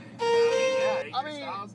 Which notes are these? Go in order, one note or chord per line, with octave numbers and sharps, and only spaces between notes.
A#4
C5